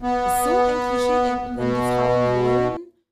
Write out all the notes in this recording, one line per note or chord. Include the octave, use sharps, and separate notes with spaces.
B3
B2